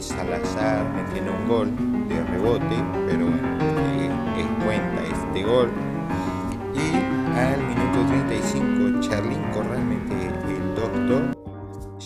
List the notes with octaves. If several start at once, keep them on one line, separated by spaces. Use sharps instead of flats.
C2
A#3
F#2
C#3
F#1
F#1
F#3
A3
B2
B2
B2
G#3
B1
B1
C#3
E3
F#2
G3
E2
C3
F1
D#3
C#3
F#3
D#2
A3
A#2
F3
C2
A3
F#2
D#3
F#1
G#3
C#3
E3
F#2
F#2
A#2
G3
C2
C4
C3
E3
C2
C2
F#2
C#3
F#1
F#3
G#3
B3
B2
D4
G#2
F3
A#1
G#3
E2
B2
E1
F#3
D3
F#3
G2
B3
C#3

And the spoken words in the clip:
Salazar metiendo un gol de rebote, pero bueno, eh, cuenta este gol. Y al minuto 35 Charlín Corral mete el 2-2.